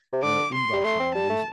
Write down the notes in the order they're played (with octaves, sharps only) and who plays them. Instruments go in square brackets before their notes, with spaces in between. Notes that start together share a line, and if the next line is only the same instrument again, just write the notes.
[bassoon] C3
[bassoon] D3 [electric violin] D6
[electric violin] C6
[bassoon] G3
[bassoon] A3 [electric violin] C6
[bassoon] C4
[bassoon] G3 [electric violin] A5
[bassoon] A3